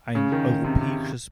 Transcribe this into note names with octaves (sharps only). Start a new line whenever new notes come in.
C#3
D#3
C3
C3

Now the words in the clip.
ein europäisches